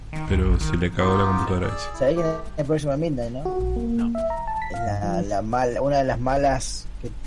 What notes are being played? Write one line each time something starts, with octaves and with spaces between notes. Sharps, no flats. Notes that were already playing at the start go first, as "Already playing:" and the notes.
D#3
D2
A1
D#3
B3 D#4 F4 G4
G#4 D5 E6
E4
A3 G4
F#4
A#1
A#3
E5
A#5
A5
B6
F5
G2
F3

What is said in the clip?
Pero se le cagó la computadora a ese. ¿Sabés quién es el próximo Midnight, no? No. Es la, la mala, una de las malas que,